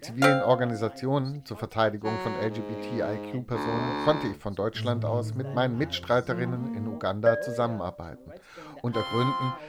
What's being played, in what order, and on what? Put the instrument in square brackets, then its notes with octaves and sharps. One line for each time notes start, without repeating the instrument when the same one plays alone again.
[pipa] C4 F5
[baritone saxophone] F#3
G#2
D2
[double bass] A2
C#3
F2
F3
A#3
[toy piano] D5
[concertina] C4 F4 [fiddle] C6